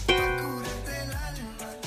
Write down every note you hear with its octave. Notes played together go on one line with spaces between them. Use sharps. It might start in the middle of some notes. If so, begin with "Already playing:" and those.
F#4 B4 C5 G5